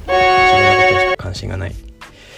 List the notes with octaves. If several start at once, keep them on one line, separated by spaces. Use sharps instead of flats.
F#4 C#5